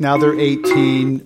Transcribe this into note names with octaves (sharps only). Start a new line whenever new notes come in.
D#4
F#4
E4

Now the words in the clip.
now they're 18.